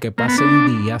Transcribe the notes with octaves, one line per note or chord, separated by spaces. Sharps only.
A#3
B3
D4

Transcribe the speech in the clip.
que pase un día